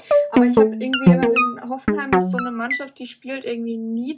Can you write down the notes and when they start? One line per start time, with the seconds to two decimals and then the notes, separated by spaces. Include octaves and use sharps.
0.11 D5
0.36 B3
0.57 A3
0.93 F6
1.06 F3
1.23 A#3
1.36 D#6
1.88 G#3
2.13 F#3
2.39 E6
2.71 B6